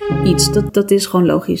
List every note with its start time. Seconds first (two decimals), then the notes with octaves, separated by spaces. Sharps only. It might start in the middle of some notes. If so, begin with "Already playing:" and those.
Already playing: G#4
0.10 C#2 C#3 E3